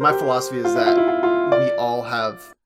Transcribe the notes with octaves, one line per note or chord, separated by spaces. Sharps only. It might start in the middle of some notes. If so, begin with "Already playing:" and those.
Already playing: A#4 C5
G4
F4
E4
F4
E4
F4
F4
D5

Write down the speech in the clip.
my philosophy is that we all have